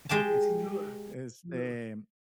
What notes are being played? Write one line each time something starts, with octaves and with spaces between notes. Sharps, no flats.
G#3 G4 G5 A5